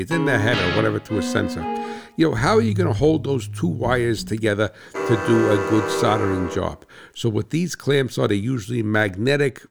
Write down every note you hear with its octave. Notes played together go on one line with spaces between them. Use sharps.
C#3
D#2 C#4 D#5 E5
B3 C5
A#3 G#4
G#2
G#2
F2 F#3
F#3
G2 A#2 D#3 E3 G3